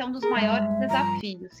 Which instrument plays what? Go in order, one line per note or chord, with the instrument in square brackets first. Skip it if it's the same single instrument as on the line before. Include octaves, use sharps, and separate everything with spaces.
[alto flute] G#4 [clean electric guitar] A#4
[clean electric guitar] G2 G#3 [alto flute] E5
[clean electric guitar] G2 F3 [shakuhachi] A#5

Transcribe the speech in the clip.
é um dos maiores desafios,